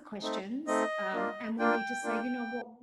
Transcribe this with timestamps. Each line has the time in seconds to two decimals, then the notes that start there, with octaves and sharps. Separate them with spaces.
0.22 A3 C4 D#4
0.67 A3 C4 D#4 D#5
1.13 A#3 D4 F4
1.59 A#3 D4 F4 G5
2.04 A#3 D4 F4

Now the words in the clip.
questions, um, and we need to say, you know, what,